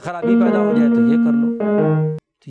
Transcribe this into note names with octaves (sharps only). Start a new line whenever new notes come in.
A#3
G#3
A#3
A#3
G#3
D#3